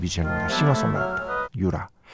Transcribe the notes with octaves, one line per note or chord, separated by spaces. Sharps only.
D#3 F3 A3 F4
C3 F#3 B3 D4 E4
A3 E4
F#3 F6
B4 D#5